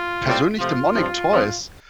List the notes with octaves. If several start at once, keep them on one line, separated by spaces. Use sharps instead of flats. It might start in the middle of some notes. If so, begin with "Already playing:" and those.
Already playing: F4
A2 G3 C4
C3 F3 A3 F4
G2 F3 C4
G2 F3 C4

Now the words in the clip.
persönlich Demonic Toys